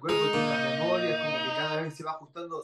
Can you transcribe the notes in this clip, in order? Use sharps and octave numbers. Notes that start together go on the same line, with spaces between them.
G#3 D#4
A#2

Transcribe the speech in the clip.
cuerpo tiene una memoria, es como que cada vez se va ajustando,